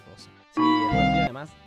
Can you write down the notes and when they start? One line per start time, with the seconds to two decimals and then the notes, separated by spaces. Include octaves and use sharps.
0.57 A#3 D#4 B5
0.92 C2 D#3 C4 F5